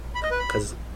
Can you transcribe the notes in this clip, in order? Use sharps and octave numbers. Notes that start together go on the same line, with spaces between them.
B5
D#5
B4
B5